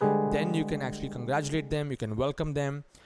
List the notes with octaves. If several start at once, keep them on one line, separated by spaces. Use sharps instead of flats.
D3 G3 G#3 G#4 B4